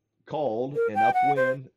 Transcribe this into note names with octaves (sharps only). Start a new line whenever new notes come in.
A#4
G5
F#5
C5